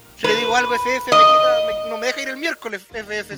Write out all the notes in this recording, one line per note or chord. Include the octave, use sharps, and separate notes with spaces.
B4
D#5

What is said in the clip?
Si le digo algo, FF me quita, me- no me deja ir el miércoles, FF,